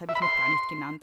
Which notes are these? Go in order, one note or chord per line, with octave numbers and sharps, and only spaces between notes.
E5
B5
C6